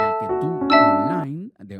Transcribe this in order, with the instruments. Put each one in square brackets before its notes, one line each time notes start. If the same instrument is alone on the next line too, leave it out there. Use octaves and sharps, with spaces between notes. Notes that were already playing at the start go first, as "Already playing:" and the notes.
Already playing: [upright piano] A4 [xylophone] E5 A5 E6
[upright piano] F#4
C#4
[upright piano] D4 [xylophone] E5 A5 E6